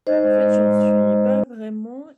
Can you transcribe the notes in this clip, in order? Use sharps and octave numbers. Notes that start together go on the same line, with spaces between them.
D#4 C5 D#5
G#3
G#3
G#3
D#4